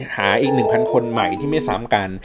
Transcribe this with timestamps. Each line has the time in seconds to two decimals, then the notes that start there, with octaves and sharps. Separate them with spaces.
0.19 A#4 C5
0.43 G#4 A4 B4 G5 G#5 A#5
0.63 A4 D#5 E5 A5
0.87 F4 A4 A#4 D5 D#5 A#5
1.12 D#4 G5
1.37 B3 G#4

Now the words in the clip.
หาอีก 1,000 คนใหม่ที่ไม่ซ้ำกัน